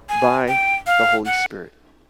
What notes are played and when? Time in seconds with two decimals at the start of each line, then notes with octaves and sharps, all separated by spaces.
0.09 G#5
0.48 G5
0.87 F5
1.26 F#5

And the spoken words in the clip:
by the Holy Spirit.